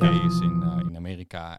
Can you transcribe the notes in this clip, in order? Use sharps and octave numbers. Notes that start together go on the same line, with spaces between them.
C2 B2 E3 F3 D#6